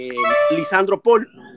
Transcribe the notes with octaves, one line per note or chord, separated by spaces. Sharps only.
C#6
E5
D5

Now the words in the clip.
Lisandro Paul